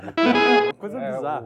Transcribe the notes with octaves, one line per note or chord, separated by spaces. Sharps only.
E4
B3
G#4